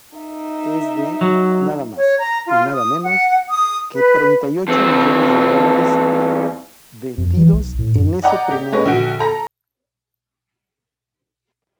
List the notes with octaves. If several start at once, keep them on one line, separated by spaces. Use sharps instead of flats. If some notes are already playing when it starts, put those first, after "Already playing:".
D#4 E5
F#3
C#5
A#5
F4
D#6
F#5
D#6
B4
E2 C4
F2
E3
B1
A2
F#2
D5 D#5 F#5 G5 A#5 D6
G4
G#3 C#4 B4 C#6 A#6
A#1 D3 F#4 D7
A4 A#5 A#6